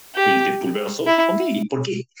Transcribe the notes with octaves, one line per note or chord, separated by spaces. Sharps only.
G4
E4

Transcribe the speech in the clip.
el Deadpool verso, ok, porque